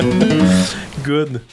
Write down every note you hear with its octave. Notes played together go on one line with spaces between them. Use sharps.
B2
F#3
A3
D#3
F#2